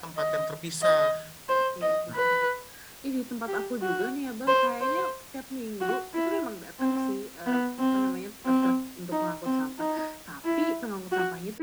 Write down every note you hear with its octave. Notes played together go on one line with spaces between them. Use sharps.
D#5
D#5
C5
D#5
B4
G4
F#4
C5
C5
F#4
E4
C4
B3
C4
C4
D#4
C4
D#4
E4
F#4